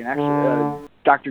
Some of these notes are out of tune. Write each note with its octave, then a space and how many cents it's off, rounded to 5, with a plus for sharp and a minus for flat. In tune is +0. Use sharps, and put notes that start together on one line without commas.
D3 -20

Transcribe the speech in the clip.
And actually, uh, Dr.